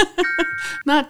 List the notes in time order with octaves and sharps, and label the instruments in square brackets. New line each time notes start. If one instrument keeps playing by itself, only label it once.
[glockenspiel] F6 G6 A#6 C#7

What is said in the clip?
Not